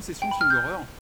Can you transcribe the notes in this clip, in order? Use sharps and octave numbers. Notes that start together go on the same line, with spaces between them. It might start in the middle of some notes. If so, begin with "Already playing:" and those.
G5
B5
F6
G6